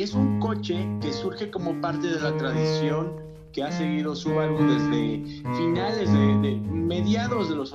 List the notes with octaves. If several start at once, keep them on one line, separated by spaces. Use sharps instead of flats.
G#2
G#2
A#2
D3
D3
D#3
D#3
F3
D#3
D3
B2
A#2
G#2
F#2
G#2
B2